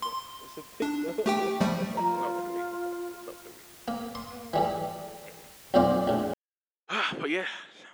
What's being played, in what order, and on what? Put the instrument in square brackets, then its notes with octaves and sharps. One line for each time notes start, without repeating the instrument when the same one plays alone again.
[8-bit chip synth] C6
D4
A3 G4 G5
F3 G3 A3
[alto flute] F4 [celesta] A#5
[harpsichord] A#3
C6
E3 G3 A4
B1 F2 A#2 C5 D5 F5
A#1 A2